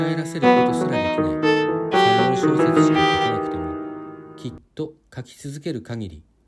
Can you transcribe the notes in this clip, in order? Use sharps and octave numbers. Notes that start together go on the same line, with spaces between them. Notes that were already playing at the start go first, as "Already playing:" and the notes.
Already playing: E3
F#3 B3
F#3
E3
F#3
D#4
D#3
D#3 A4
E3
F#3 G4
F#3
D#3
E3
D#3
G4